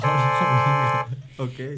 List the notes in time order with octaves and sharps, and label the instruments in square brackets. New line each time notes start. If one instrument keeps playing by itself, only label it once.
[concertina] A4 C5 D5 G#5